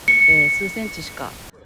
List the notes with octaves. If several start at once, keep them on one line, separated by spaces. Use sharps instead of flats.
C#7